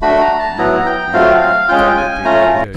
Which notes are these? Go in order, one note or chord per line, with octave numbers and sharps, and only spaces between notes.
A3 D4 F#4 B5
A#5
A5
F#3 B3 E4 A#5
G5
F#3 A3 C4 F4 F5
F5
G#3 C#4 F4 G5
G5
G#5
A3 C#4 F4 A#5